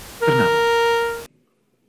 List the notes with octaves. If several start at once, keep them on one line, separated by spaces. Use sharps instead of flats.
A#4